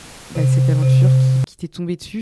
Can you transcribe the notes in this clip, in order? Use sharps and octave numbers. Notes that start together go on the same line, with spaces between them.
C3
C3